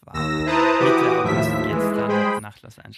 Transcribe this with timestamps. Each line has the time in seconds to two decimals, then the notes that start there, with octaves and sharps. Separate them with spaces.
0.14 D#2 E6 A#6
0.46 E4 B4 C5 A5 A#5 D#6
0.80 E3 F#4 G4 D6 D#6
1.22 D#2 A2 F3 E5 B6
1.69 E3 G#3
2.08 G#3 G#4 C5 G5 B5